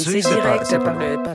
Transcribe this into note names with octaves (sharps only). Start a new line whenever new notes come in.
B3 C5 E5
B3